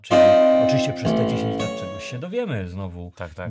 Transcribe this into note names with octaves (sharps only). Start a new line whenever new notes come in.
C4 D#4 F4 D5
A1
C#5